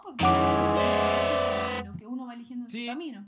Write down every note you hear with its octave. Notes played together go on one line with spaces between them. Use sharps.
F2 D#3 E3 G#3 C#4 F#5 D6
B3 C5 D5 E5